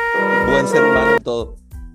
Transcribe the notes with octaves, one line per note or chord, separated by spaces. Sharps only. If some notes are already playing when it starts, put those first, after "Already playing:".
Already playing: A#4
E2 B2 G3
A2 F3 A3 A#4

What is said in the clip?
buen ser humano en todo.